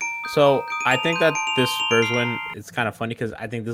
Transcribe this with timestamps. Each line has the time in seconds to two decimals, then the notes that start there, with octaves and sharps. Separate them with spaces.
0.01 A#5 D7
0.24 D#6 G6
0.46 A#5
0.68 D#6 G6 D7
0.81 D#7
0.91 A5 F7
1.13 C6 G6 D#7
1.35 A5 D7
1.47 F7
1.58 C6 G6 G7
1.69 G7
1.80 A#5 F7
1.91 D7
2.02 F6 C7
2.14 C7
2.25 A#5